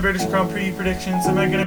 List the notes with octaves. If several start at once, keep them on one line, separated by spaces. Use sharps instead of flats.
F#2 E3 A3 F#5
G#5
E2 D#3 F#3 F#5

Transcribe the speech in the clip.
British Grand Prix predictions. Am I gonna